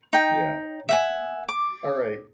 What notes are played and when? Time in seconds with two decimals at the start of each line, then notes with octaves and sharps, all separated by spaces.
0.13 D#4 G5
0.89 E5 F#5 G#5
1.48 D6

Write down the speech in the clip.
Yeah. Yeah. All right.